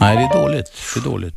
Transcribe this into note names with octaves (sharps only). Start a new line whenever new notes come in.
A5
B5
F5
A#5
D5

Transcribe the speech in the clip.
Nej, det är dåligt. Det är dåligt.